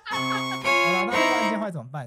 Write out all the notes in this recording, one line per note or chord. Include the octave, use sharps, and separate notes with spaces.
C3 C#6
F4 C#5 G#5
D#4 E4 C5 A#5 C#6